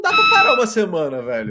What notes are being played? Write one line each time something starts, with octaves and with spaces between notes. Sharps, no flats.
E6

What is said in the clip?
dá pra parar uma semana, velho.